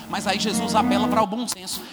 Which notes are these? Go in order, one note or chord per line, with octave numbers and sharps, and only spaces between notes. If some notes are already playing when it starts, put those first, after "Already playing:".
Already playing: F#2 D#3 F#3 A3
A#3
B3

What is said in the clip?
Mas aí Jesus apela para o bom senso.